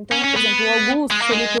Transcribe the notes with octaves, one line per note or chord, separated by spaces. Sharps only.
C#4
C#4
B3
G#3
A#3
G#3